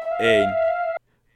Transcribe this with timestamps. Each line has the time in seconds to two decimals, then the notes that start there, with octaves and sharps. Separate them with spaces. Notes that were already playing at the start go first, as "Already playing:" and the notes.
Already playing: E5
0.11 F5